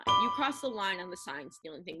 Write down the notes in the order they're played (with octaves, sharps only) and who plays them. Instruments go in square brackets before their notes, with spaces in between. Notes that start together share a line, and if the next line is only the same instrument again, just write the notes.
[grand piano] B5 D6 G7